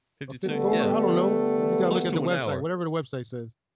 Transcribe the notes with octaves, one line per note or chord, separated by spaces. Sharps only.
D3 G3 A3 B3